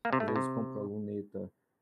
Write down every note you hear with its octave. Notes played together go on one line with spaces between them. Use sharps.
A#3
C3
A3
B2
C3